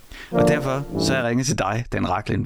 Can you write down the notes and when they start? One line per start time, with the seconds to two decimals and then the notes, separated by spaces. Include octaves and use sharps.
0.32 D3 F3 A#3 D4
0.91 A1 G2 E3